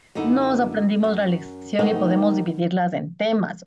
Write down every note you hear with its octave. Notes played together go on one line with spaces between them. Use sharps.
F#2 D3 D#4 E4
F#2
G#2 C3 D#3 A3 B3 D#4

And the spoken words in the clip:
nos aprendimos la lección y podemos dividirlas en temas.